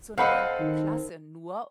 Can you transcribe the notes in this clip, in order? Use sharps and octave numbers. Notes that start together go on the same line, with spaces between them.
C4 A4 D#5 F5 F#5 B5
D#3